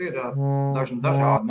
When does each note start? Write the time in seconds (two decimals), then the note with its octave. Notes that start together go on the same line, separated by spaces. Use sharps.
0.31 C#3
1.01 C#3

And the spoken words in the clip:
ir dažni dažādi.